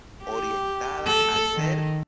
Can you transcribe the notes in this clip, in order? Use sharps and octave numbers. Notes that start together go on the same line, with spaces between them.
G4
A4
D#3